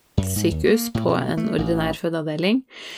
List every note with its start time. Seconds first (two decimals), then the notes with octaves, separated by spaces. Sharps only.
0.17 F#2
0.36 G#2
0.51 D#2
0.66 A#3
0.95 A2
1.09 B2
1.37 A3
1.58 A1